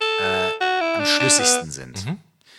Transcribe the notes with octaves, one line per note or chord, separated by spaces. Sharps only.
A4
F#4
E4
D4
D4
B3